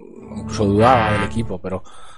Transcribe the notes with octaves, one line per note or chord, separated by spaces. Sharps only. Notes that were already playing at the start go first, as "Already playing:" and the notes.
D2 G#2 A3
A2 F3